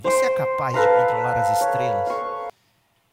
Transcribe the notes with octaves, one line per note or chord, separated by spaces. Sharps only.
C5 G5 C6
A4 B4 F5 A#5
C#5
F5 C#6